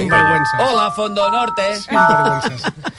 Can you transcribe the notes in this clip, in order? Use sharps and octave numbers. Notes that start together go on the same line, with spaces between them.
A5 D6 D#6 G6 A6
F5 D6
A#5 E6
E5 A5 A#5 D6 E6 F#6